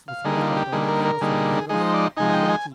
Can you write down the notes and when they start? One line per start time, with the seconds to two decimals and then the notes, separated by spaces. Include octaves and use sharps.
0.08 F5
0.24 D3 G3 A#3 D#4 G#4
0.41 F4
0.56 G4
0.72 D3 G3 A#3 D#4 G#4
0.83 G#4
0.88 A#4
1.05 A#4
1.21 D3 G3 A#3 D#4 G#4
1.69 F3 G#3 D#4 G#4
1.81 C5
1.94 D5
2.17 F3 G#3 D#4 G#5
2.33 G5
2.50 G#5